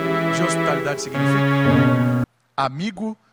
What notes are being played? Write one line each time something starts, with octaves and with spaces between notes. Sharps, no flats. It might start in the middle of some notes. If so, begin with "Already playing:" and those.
Already playing: E3 G#3 C#4 G4
C#3
B2 A#3 C#4